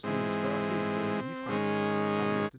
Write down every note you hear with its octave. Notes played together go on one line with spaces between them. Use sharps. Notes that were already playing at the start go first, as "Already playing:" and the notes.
G#2 E3 G#3 C4
G#2 D#3 G#3 C#4